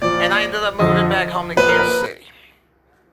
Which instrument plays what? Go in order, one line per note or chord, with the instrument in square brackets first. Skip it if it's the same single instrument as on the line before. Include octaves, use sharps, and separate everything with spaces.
[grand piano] A#2 F3 D5
F2 D3 F3 D#5
A#2 F3 B4
A#4
B4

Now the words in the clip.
And I ended up moving back home to Kansas City.